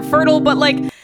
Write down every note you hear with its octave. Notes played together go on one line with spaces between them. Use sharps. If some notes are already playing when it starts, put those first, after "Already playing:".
Already playing: C3 D#3 A#3 G4
C3 D#3 A#3 A#4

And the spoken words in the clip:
fertile, but like